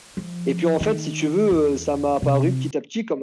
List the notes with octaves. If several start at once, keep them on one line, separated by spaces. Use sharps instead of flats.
F3
D#3
E2
C3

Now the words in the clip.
Et puis en fait, si tu veux, euh, ça m'a apparu petit à petit comme